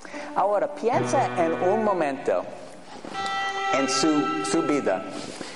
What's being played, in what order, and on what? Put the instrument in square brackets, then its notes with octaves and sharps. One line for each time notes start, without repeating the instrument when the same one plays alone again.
[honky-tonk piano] D4
B2
F#4
[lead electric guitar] G4 [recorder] E6